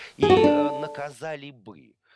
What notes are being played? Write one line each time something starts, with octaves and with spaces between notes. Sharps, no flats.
G#4
F#4
A4
D4